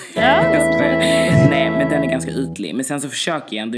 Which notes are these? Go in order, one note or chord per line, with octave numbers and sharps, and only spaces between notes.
E2 E3 A3 C#4 E4 E5 F5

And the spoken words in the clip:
Ja, jag förstår det. Nej, men den är ganska ytlig. Men sen så försöker jag ändå.